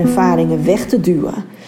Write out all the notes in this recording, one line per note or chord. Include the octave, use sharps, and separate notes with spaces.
B3